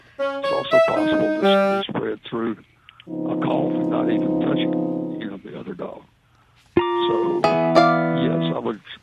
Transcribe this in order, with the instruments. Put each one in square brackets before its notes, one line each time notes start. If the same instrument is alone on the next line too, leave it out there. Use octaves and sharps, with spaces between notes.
[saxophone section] C#4
C#5
E5
D#4
G3
[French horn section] C#3 F3 B3 C4 D#4
[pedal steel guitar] F4 A#5 D6
[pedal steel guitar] E3 B3 E5 [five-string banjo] G#4
[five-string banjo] E4 D5 F5